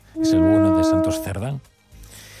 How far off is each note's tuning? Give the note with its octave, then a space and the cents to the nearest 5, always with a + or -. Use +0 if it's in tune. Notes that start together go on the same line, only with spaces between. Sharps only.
D#4 +45